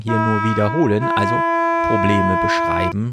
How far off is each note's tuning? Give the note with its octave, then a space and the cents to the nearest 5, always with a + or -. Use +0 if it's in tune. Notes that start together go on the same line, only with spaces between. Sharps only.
E4 -30
E4 +30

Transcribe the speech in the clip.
hier nur wiederholen, also Probleme beschreiben,